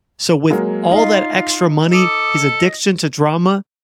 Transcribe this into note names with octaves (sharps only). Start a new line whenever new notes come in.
F#3 G#3 A#3
D#4 F4 F5 C6
A4 D6 D#6
D#5